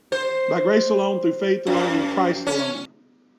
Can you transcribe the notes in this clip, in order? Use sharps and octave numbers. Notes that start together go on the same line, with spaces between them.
C5
F#2
C#4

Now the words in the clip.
by grace alone, through faith alone, in Christ alone.